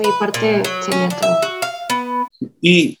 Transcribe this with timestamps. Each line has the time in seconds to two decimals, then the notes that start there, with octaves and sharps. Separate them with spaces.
0.04 B4
0.34 A#2
0.64 F#3
0.92 C#4
1.10 D4
1.22 E5
1.42 F#4
1.62 F5
1.90 B3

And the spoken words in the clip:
mi parte sería todo. Y,